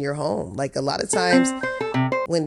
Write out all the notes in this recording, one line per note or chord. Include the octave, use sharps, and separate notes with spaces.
A4
C4
C5
A4
C3
C5